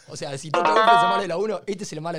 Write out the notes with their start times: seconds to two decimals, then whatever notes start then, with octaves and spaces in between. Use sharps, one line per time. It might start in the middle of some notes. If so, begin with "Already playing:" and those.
0.54 F3
0.65 D#3
0.76 A3
0.87 A#3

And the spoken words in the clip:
O sea, si Toto Wolf es el malo de la 1, este es el malo